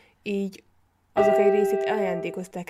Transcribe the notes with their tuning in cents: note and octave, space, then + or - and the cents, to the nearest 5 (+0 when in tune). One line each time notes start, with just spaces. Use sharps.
G4 +5 E5 -30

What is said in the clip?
így azok egy részét elajándékozták